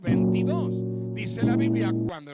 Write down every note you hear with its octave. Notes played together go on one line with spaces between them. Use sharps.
A#2 F#3 C#4
A#2 G#3 C#4 E4